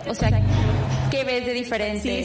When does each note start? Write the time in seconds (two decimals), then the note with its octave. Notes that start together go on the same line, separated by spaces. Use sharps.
0.21 G1 B2